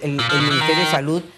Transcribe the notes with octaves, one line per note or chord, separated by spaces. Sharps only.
A#2
F3
B2
E3
D#3